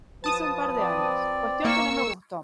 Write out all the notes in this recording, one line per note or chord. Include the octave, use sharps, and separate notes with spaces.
F3 B4 A5 D#6
C4 D5
A#3 C#6 E6